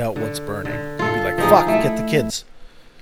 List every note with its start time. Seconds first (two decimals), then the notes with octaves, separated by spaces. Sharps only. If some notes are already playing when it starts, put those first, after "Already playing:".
0.16 D3
0.65 D3
0.99 F4 A4
1.38 F3 D#4 G#4
1.67 A3 E4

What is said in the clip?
out what's burning. You'd be like, "Fuck, get the kids."